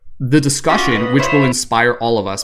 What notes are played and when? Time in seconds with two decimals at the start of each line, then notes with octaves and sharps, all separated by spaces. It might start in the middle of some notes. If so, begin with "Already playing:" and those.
0.69 C#4 D4 F4 F#4
0.91 B4 D#5
1.19 E4 F4 C5 C#5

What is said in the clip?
the discussion which will inspire all of us.